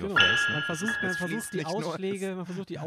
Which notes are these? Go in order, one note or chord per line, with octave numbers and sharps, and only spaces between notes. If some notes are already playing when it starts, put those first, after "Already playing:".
F6 G#6 E7 F#7
G#6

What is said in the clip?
your genau. face. Ne? Man versucht, ist, man versucht die Ausschläge, man versucht die genau.